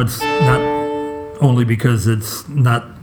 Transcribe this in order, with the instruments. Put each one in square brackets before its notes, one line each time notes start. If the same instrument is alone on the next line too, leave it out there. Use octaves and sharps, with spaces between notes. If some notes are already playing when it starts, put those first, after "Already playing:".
[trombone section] D4 [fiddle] A4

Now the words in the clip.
It's not only because it's not